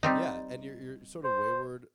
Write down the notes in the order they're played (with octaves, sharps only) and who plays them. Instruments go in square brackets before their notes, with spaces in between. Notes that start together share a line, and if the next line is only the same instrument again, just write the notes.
[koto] G3 C4 D#4
[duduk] C5